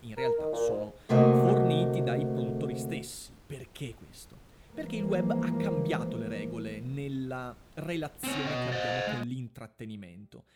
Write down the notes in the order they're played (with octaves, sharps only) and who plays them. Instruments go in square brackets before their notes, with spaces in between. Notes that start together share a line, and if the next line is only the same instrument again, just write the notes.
[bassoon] A#4
D#3
A#2
G#2
[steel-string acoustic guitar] D2 C3 A3 A#3 F#4 D#5
[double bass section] E3 F3 G3 G#3 A#3
[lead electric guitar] C4 C#5
B2 D#5
C5 D#5
G#3